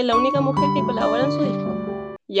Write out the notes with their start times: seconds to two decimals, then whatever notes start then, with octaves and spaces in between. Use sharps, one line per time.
0.12 D4 C#6
0.35 D3
0.57 G3 B5
0.77 D2
1.00 D4 D5
1.21 D3
1.43 G3
1.66 D2
1.87 G4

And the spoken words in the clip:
es la única mujer que colabora en su disco. Y